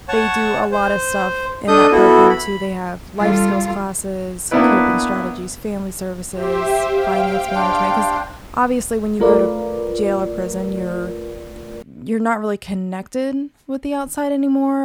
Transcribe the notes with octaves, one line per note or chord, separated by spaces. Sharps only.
C#5 F#5 A5 C#6
C5
D4 A4 D#5 D#6 G6
B3 E4 F#4 A4
B5
G3 F4 A4
A#3 B3 D4 E4 B4
G4 C5 E5
F5 G5
D4 C5
A3 F4 A#4 B4 D5